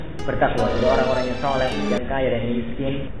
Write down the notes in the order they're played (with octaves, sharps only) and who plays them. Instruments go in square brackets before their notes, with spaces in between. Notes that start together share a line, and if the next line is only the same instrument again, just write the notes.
[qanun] G#4
[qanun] G#3 B3 C#4 [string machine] A#4 D5
[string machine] A5 E6
G5
[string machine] G#3 D4 D6 [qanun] A4 A#5